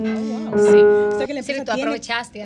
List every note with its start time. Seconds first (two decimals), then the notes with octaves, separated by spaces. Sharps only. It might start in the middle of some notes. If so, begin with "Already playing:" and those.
Already playing: A3
0.52 G#3
0.68 G#3